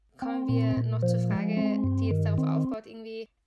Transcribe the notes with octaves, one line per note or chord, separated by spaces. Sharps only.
C4
A#2
A#2
F3
G#3
C4
G2
D#3
C4